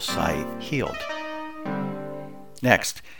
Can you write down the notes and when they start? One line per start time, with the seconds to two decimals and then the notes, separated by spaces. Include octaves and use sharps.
0.08 A#2 G3 C4 D5
0.86 E5
0.94 D#5
1.01 D5
1.09 D#4 D#5
1.65 D3 G3 C4